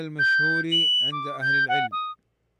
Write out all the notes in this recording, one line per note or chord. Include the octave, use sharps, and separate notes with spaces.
G6
F#7
D6
G6
F#5
D#6